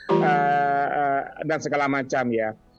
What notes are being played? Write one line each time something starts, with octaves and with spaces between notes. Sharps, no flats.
E3 G3 A3 F4 G4 C#5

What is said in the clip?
uh, uh, dan segala macam ya.